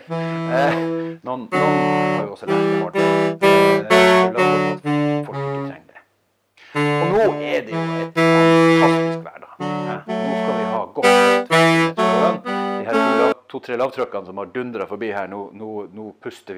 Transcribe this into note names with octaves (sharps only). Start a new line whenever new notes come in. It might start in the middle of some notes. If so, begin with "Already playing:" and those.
E3
D3 F#3
E3 G3
E3 G3
E3 G3
F#3 A3
D3 F#3
D3
C#3
D3
D3
E3
E3
D3 F#3
F#3 A3
G3 B3
E3
F#3 A3
G3 B3
A3 C#4